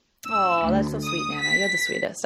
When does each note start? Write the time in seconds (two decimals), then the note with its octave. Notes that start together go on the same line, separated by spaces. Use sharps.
0.24 E6
0.63 D2
1.05 D#6
1.37 B6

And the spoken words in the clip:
Oh, that's so sweet, Nana. You're the sweetest.